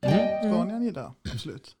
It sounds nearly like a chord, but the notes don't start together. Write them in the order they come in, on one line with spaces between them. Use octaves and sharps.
D5 A5 G5 D#5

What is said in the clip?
Mm. Scanian gillar jag, absolut.